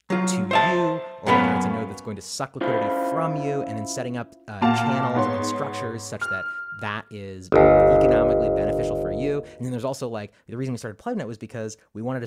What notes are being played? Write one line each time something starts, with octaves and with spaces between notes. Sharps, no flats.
F#3 F4
C5 E5 A5
F#2 A#3 B3 C#4 B5
C#4 E4 F4 C5
A#2 A#3 F#4 F5 A5 F7
G#2 B3 C#5 C6
F6
G1 D#2